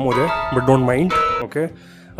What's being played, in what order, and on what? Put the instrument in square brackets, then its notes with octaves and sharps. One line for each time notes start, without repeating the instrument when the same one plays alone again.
[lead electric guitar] G#4 C#5 [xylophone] A#5 [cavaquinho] B5
[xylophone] E5 D#6 F6 [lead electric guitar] A5
[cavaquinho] A#4 C#5 D#5 [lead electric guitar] B4 [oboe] E6 [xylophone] C#7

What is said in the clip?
हो जाए but don't mind okay